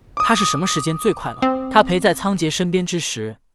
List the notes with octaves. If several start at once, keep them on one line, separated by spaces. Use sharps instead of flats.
D6 D#6
C4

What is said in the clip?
她是什么时间最快乐？她陪在仓颉身边之时，